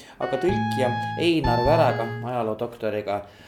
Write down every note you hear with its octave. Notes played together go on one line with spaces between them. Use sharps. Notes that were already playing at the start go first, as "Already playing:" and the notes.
F#4
A2 E3 G#5
A#2 E3 A5
A#2
G#4